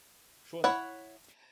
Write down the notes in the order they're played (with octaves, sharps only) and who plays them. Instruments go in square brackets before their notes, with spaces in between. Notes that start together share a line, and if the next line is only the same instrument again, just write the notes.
[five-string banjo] E4 C#5 F#5